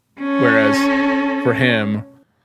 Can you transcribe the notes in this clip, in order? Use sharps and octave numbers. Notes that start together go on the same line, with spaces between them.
C#4 A4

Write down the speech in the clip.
Whereas for him,